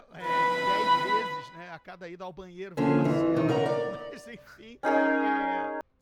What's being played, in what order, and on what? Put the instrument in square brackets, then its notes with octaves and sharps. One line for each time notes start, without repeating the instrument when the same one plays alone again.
[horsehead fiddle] B4 B5
[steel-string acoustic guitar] D3 F3 A#3 C#4
F2 E3
D#3
C#3 A#4 F#5 A#5
D5
[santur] C#4 D#4 G#4 A#4